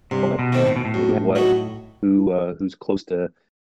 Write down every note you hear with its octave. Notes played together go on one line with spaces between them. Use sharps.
G2 C3
B2
D#3 A3 C4
A2
B2
A2
F#2
F#3 A3 D#4 F#4